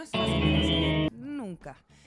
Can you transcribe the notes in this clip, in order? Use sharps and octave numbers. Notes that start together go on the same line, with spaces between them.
D#2 C#3 F#3 G#3 A3
E3
D#3 F#3
E3
E3
D#3